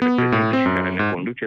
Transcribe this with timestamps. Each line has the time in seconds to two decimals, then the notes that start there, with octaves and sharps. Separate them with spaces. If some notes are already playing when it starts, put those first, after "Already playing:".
0.02 B3
0.18 B2
0.32 A2
0.53 C4
0.66 F#2
0.99 G#2